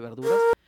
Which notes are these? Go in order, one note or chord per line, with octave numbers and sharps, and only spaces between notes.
A#4